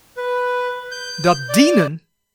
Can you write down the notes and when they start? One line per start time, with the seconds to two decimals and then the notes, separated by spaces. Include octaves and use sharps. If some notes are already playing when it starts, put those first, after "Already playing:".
0.17 B4
0.91 G6
1.49 D5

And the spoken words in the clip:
Dat dienen,